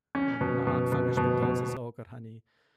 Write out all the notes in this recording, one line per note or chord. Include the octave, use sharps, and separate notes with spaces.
C#4
B2
B2
B2
B2
B2